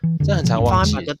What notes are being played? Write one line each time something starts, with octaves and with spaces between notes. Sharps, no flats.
E3
F2 D3
A#2 C#3 F3
A#1 E2 G#2
E2 D3 G#3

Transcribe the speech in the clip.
这很常忘记。